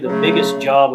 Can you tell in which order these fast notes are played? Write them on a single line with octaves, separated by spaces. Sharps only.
F#3 C#3 A3